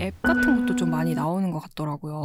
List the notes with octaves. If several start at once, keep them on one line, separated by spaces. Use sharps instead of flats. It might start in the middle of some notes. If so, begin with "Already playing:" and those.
B3 F#6